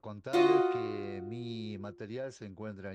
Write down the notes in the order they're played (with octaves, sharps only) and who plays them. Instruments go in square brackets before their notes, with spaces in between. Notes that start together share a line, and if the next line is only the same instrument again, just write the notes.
[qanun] F4 F#4 D#5